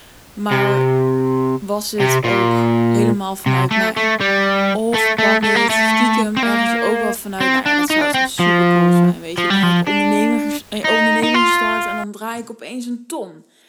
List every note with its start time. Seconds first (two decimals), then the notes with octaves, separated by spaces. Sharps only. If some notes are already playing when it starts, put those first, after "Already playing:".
0.52 C3
2.00 C3
2.24 A#2
3.46 C3
3.71 A3
3.96 A3
4.21 G3
4.94 A3
5.18 A3
5.44 A3
5.56 A#3
5.70 A3
6.37 C4
6.43 A#3
7.40 C4
7.66 D4
7.90 D#4
8.02 D4
8.14 C4
8.39 F3
9.38 F3
9.50 G3
9.63 F3
9.87 D4
10.85 D#4
11.23 D#4
11.34 F4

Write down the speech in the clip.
Maar was dit ook helemaal vanuit mij? Of kwam dit stiekem ergens ook wel vanuit, nou ja, dat zou toch super cool zijn, weet je. Dan heb ik onderneming, eh, onderneming gestart en dan draai ik opeens een ton.